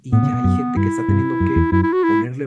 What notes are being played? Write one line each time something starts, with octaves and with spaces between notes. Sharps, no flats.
A2 B3
C#3
B2
F#2
G2 E4
G2
F#2
E2
F#2 E4
E4
F#4
E4